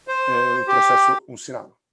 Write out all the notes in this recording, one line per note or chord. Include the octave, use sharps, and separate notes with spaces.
C5
G4